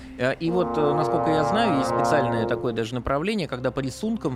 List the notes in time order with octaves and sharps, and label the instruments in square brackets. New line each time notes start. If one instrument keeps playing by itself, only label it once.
[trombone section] F2 A#2